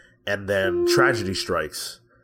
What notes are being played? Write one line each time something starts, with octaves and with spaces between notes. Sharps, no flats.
F4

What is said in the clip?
and then tragedy strikes.